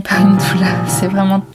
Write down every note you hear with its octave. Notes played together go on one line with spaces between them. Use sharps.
A#2 F3
C2
A#2 F3
C2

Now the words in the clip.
par une doula. C'est vraiment